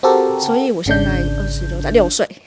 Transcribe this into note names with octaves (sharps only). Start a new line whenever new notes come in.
C4 F#4 G4 A4 A#4
G#1 C#3 D4 G6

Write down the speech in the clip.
所以我现在二十六，在六岁，